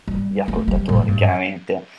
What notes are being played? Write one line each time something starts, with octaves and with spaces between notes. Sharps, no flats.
G3
A3
G3
A2
G2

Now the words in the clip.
gli ascoltatori, chiaramente,